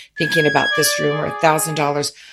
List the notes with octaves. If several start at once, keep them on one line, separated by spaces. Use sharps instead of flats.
G#6
D5
G#4